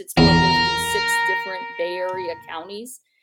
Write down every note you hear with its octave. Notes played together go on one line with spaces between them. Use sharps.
E2 A#4